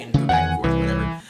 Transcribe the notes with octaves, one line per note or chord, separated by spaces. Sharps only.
C#3 E3 A3
E2 D#3 F#5 G#5
C2 E3